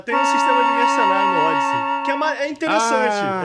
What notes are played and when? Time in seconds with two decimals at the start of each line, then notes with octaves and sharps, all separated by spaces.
0.10 C#4 A5 A#5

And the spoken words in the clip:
Tem um sistema de mercenário no Odyssey. Que é, é interessante, ah.